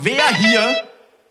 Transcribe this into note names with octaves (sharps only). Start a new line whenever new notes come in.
B4
F5
B5
E5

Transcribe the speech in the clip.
Wer hier